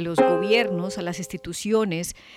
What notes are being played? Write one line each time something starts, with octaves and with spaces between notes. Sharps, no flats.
C4 G#4 C5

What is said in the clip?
los gobiernos, a las instituciones,